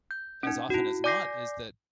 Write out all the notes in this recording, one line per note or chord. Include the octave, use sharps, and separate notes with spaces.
G6
C#4 D#4
E4 F#4
D5 G#5 D6 G6 A#6 C7